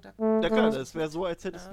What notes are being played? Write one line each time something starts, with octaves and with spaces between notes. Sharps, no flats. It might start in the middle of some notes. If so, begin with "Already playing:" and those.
A3
A3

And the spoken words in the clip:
da Ja klar, das wäre so, als hättest Ja.